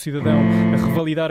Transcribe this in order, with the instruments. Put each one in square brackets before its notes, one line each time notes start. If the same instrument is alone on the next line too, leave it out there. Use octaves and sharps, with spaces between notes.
[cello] A2 F3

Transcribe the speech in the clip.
cidadão, revalidar